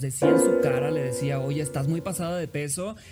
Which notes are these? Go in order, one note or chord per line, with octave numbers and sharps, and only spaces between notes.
A#3 B3 C#4 F4 C5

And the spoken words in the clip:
decía en su cara. Le decía, oye, estás muy pasada de peso.